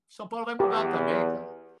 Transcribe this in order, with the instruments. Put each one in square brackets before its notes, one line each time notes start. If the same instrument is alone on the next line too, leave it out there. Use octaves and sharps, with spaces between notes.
[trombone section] E2 [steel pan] G4